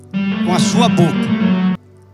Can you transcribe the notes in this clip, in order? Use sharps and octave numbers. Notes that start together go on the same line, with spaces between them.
G3
A3
A3
G3
F#3
G3
G3
A#3
A3
F#3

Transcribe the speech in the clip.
com a sua boca,